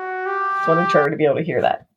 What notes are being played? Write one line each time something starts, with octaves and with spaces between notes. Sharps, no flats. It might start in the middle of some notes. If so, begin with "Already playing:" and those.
Already playing: F#4
G4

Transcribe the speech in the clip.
Just wanted Trevor to be able to hear that.